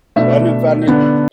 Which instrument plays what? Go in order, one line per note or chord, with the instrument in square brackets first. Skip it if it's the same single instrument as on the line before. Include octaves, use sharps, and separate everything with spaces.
[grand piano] B2 A3 D4 E5
D3 B3 D4